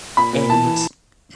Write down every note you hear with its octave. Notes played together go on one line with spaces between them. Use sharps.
A#2 B5
A#2
E3 A5
E3